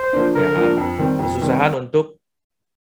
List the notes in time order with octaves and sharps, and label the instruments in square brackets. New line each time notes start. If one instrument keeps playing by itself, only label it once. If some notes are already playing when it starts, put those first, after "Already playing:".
Already playing: [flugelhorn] C5
[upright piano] F3 A#3 D4
[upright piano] D3 [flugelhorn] A#4
[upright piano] F3 A#3 D4
F2
D#3 G3 C4
F2
D#3 G3 C4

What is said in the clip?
ya kan, kesusahan untuk